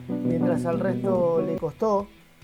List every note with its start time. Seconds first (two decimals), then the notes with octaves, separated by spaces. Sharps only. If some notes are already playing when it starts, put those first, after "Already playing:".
Already playing: B2
0.09 F#3 B3 D4
0.25 B2
0.41 F#3 B3 D4
0.56 B2
0.72 G3 A#3
0.88 B2
1.04 G3 A#3
1.19 C#3
1.35 G3 B3 F#4 C#5